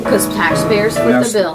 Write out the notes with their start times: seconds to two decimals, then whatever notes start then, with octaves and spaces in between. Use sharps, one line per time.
0.05 A#1 G#2 D#3 B4 C#5
0.50 D#2 C#3 E3 C#5 D#5
0.96 B2 D5 E5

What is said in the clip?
Because taxpayers but, foot the bill.